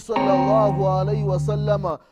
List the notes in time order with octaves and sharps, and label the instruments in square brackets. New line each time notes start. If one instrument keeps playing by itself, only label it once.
[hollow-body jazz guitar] D2 C4 C#5 G5 A#5